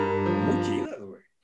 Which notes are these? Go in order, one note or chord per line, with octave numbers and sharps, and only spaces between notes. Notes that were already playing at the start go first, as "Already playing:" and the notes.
Already playing: G2 A#4
F3